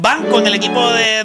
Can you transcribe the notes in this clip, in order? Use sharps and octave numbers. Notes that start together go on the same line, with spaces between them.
F#3 G#3 A3 D4 G#4 D5
D3 F#3 G#5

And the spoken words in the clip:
banco en el equipo de